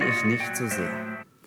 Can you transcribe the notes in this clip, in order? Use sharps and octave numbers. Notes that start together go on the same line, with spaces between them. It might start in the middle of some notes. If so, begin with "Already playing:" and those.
A#3 F4 F#4 D5 D#5
F#3 G5
A2 F#3 A3 C5 E5